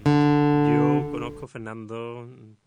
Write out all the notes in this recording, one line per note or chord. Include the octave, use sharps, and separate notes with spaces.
D3